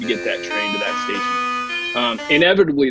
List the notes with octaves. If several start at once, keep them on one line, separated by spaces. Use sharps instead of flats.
F2
D#4
B3
B3
F4
D4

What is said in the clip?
to get that train to that station. Um, inevitably